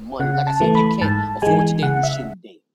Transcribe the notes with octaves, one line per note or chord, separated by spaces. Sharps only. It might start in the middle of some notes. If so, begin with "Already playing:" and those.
C#3 F#5
A5
E3 A3
B5
G#2 A5
E3 G#3 G#5
C#3 F#5
E5